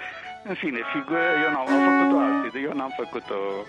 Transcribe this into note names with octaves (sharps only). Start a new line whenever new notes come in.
C4 C#4 E5
F#4 A#4 F#5
C#4 F#4
D#4 D5 D#5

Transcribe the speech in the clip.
în fine, figură, eu n-au, au făcut-o alții, eu n-am făcut-o